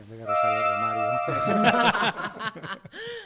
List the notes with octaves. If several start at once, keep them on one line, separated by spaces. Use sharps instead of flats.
D#5 F5 D6 E6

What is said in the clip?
en vez de Rosario, Romario.